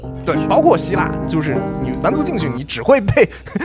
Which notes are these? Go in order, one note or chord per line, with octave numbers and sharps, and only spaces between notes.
F1
F2 D#3 G#3 D#4
F1
F2 D#3 G#3 D#4
C3
D#3 G3
C3
D#3 G3
A#2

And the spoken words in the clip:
对，包括希腊，就是哦。你蛮族进去，你只会被